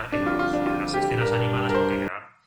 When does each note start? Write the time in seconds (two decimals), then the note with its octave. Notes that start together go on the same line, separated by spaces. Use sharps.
0.12 F2 D3 G3 D4
0.26 F4
0.39 F4
0.53 D4
0.67 F4
0.94 G4
1.21 G2 G3 D4 A#4
1.69 A#4
1.75 C5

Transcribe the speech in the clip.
en, los- en las escenas animadas porque queda,